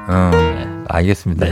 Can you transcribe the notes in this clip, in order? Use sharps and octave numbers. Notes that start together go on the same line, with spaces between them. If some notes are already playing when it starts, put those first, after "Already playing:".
Already playing: G#2
E3
A#4
E3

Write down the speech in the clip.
응. 네. 알겠습니다.